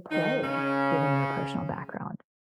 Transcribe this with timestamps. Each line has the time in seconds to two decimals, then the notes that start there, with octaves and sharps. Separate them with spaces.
0.11 D#3 D#4
0.43 C#3 C#4